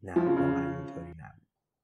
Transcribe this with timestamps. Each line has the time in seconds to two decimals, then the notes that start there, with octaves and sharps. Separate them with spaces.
0.16 F3
0.26 C#3
0.37 C#3